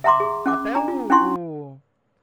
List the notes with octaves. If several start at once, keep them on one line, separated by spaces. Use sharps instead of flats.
E5 F#5 A#5 C6 D6
G#4
C#4 F#5 D6
D4 A#5
F4
C#4 D4 E4 F#5 C6 C#6